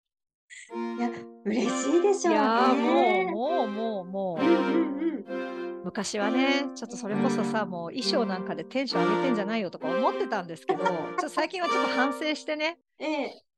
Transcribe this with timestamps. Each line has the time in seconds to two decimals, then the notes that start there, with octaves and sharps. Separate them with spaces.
0.71 A#3 F4 A#4
1.63 C4 F4 D5
2.54 A#3 G4 D5
3.45 C4 G4 C5
4.36 G3 C4 F4 A#4
5.27 G3 C4 F4 C5
6.18 C4 F4 D5
7.09 D3 G3 A#3
8.00 G3 A#3 G4 C5
8.91 F3 D4 A#4 D5
9.83 C4 G4 C5
10.74 F3 D4 A#4 D5
11.65 C4 A#4 D5